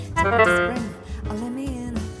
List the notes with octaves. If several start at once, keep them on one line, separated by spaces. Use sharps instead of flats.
E4
G3
A#3
A3
F3